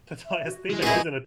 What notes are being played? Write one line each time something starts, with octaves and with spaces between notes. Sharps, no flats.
E5
F#4
G#3 E4
B3 C4 D#4 E4 G#4 A#4 C#6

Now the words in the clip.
tehát ha ezt tényleg 15